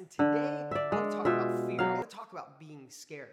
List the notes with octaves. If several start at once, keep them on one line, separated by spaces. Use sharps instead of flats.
D3
D5 E5
G#3
B2 F4 E5
F#3 F5